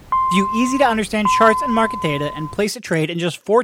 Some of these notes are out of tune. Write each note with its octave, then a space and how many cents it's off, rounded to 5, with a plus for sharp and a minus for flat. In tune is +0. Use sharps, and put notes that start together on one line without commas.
C6 +0
C6 -40